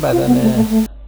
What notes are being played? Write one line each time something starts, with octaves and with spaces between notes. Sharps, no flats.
F4
B3
A3
A3
A3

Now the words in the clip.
بدن